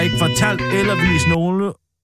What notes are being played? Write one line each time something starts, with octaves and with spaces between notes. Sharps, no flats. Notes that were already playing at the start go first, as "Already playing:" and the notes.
Already playing: A2 B4
B2
B2
B2 C5
B4
B2 C5
A4
F2 B4